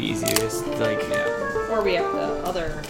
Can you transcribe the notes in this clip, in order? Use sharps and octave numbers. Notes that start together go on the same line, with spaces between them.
E4
E5
A4
F4
D4
D5
A4
D5
A#4
C#5
A4
E5
A#4
G4
D4
A4